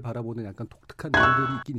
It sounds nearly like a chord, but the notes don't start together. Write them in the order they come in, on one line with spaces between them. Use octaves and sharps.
G#6 F#6 C#6 E6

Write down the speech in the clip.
바라보는 약간 독특한 눈들이 있긴